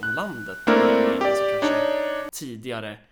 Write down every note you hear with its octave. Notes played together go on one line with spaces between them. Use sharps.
F#6
A3 A#3 C4 D4 E4 A#4
G4 D5
D4 D#4 C#5